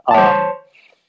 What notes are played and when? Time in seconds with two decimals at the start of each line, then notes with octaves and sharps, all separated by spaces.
0.11 A5
0.14 C#5
0.18 C5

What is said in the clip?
Um,